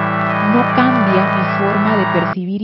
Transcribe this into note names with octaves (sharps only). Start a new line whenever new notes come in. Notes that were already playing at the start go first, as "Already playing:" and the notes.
Already playing: A2 E3 G3 E5
D#5
D5
D#5
E5
A#5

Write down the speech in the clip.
no cambia mi forma de percibir